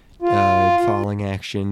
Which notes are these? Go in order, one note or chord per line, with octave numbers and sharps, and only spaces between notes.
F4